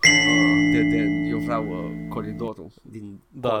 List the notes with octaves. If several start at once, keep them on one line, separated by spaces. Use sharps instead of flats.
A1 D4 B6 C7 F#7